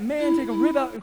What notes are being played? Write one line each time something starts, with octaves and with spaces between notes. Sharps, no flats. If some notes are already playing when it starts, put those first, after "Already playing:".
E4
E4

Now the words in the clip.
man, take a rib out, and